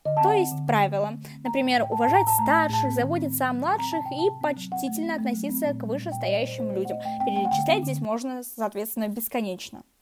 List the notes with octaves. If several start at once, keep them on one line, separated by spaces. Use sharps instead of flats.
D3 D#5
A5
C4
F#5
C4
D3
D3
D3
A3
A3
C4
A3 A#5
A2
A2
G5
A2 A5
A5
A2
A#5
A2 A5
A3 A#5
A5
A2
A2 A5
C4
D#3
C4
C4
F#3
C4
C4 A#5
C3 A5
C3 G5
A5
C3
C4
F#3
C4 F#5
A3
C4
A3
F#3
C4
A#2
G3
A#2
A#2 G5
D#5
G3
D5
A#2 C5
C4 C5
A3 D5
F#5
C4 D#5
A3 G5
C4 G5
A3 G5
F#5
D3 G5
C4
D3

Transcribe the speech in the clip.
то есть правила. Например, уважать старших, заботиться о младших и почтительно относиться к вышестоящим людям. Перечислять здесь можно, соответственно, бесконечно.